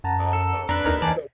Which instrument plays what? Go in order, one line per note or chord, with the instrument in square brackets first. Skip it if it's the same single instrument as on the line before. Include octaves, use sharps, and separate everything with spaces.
[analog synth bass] F#2 [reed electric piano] F#5 A5 A#5
[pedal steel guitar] A4
[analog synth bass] F2 [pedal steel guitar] D4 B4 [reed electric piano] A#5
[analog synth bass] D#2 [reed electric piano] D#4 A#4 A#5
[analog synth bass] E3 [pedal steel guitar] D5 [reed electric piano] G#5 A5